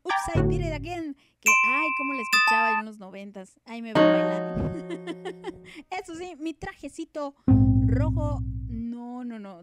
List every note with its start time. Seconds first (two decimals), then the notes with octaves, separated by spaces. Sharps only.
0.09 G5 A#5 B5 D6 G#6 A6
0.35 G1 A2 F#4
1.46 C6 D7 E7
2.33 D#6 A6 E7
2.47 A5
3.95 F3 D#4 F#4 C#5
7.48 A#1 G#2 B3 C4